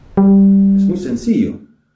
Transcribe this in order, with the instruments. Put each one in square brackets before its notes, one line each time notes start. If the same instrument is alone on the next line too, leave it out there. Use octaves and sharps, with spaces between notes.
[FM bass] G3